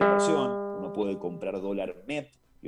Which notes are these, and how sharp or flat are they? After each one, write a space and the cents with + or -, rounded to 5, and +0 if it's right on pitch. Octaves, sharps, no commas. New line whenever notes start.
G3 +45 E5 +0